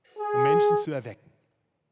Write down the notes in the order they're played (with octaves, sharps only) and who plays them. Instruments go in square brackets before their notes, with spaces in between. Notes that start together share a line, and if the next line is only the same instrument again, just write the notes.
[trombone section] G#4